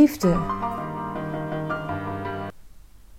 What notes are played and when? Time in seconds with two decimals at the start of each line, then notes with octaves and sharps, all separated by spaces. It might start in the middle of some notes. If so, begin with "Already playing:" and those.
0.23 G3 D#6
0.35 D6
0.41 G2
0.49 C6
0.60 A#3 A#5 D6
0.78 D#3
0.96 G3
1.15 D#3
1.34 D#3
1.52 D#3
1.70 D#3 D6 F6
1.89 G2
2.07 G2
2.25 G3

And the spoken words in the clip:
liefde.